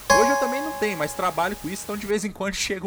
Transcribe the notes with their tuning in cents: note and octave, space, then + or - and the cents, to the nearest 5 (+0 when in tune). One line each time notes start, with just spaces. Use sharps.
C#5 +0 G#5 +0 C6 +0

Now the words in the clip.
Hoje eu também não tenho, mas trabalho com isso, então de vez em quando chega